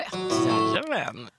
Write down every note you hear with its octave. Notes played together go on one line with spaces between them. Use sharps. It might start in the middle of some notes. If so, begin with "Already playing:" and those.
F#3
A2
A3